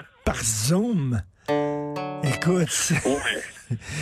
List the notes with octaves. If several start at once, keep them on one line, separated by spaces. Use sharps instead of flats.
D3
F#3
E5